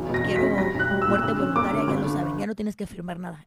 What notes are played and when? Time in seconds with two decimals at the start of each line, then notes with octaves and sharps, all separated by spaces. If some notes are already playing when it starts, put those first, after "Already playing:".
Already playing: B1 E2
0.09 B2
0.14 A#6
0.25 B1
0.36 B6
0.42 C#4
0.58 G3 A#6
0.74 B1
0.79 F#6
0.90 G3
1.02 E6
1.07 A#2
1.14 F#6
1.23 D3 E6
1.40 C#4
1.56 A#3 D6
1.72 D3
1.88 G1
2.04 D3